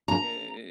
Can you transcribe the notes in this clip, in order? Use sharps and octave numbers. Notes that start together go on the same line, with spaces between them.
A#5